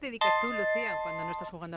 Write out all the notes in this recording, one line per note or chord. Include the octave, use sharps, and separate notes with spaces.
D#5 A5 C6 A6 C7